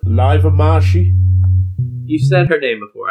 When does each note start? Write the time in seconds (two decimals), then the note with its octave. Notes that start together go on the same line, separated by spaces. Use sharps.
0.03 F#2
1.79 B2
2.22 C#3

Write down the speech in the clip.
Livamagi. You said her name before.